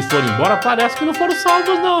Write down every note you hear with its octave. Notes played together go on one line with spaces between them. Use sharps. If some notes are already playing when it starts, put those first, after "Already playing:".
Already playing: G4
C4 C#5 F5
C4
G4
G4
C4
C4
G4
G4
C4 F5 G#5
C4